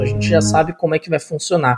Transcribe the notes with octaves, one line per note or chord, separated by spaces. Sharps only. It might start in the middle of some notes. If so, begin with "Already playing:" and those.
Already playing: G#2 G#3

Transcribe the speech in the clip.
A gente já sabe como é que vai funcionar.